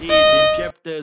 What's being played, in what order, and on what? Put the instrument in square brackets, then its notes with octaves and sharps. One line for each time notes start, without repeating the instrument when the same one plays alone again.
[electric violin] D#5